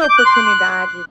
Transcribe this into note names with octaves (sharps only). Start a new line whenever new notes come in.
G6
D6
F#6
C6
F#6